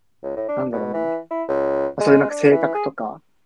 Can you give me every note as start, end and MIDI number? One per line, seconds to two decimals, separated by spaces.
0.23 0.34 37
0.36 0.45 45
0.48 0.64 62
0.73 0.91 47
0.94 1.17 52
1.31 1.43 64
1.48 1.87 37
2.00 2.29 56
2.30 2.51 62
2.51 2.70 52
2.74 2.85 68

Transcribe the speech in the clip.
なんだろうな。あそういうなんか性格とか、